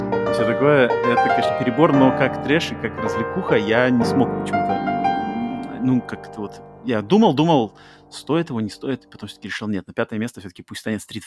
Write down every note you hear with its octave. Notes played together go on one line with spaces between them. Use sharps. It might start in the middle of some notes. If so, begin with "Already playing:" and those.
Already playing: C2 A#2 G3 D4
A#4
D5
D5
A#4
C5
G5
F5
D#5
F1 F2 D3 D5
C5
A#4
C5
A#4
A#4
G1 G2 D3 F3 A3 A#4
F5
G5
F5
G5